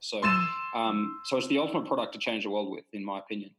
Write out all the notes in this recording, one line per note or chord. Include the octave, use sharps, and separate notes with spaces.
C6 E6 A6 D#7 E7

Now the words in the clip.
So um, so it's the ultimate product to change the world with, in my opinion.